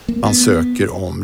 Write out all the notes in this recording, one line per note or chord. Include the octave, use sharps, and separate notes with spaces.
A#3
B3